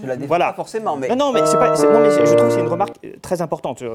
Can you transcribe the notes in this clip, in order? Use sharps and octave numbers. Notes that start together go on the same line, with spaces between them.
D#3 E5
D3 D4
A#2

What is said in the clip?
Je la défends voilà. pas forcément, mais... Non, non, mais, pas, non, mais je trouve que c'est une remarque très importante.